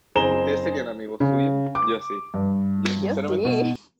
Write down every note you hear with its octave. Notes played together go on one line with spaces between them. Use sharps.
F#1 C4 G#4 A#5 E7 G7
C#3
D6
G2
B2